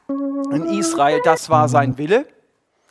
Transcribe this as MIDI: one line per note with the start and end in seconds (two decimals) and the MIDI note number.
0.09 0.56 61
0.61 0.98 64
1.12 1.37 71
1.52 1.92 47